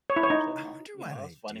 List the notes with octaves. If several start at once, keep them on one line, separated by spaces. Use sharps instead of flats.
C#5
E4
C#5
D#4